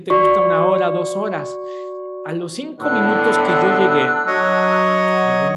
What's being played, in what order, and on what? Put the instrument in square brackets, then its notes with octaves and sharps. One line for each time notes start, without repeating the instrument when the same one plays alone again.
[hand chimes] F#4 D5 C#6
[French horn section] A2 D3 B3 [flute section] D4 E6 F#6
[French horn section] F#3 [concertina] C#5 D#5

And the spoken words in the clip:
te gusta una hora, dos horas. A los cinco minutos que yo llegué, llegó un